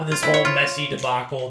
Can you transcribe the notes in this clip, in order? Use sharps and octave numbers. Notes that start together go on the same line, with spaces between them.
F4
E4
C#5
F4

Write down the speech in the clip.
of this whole Messi debacle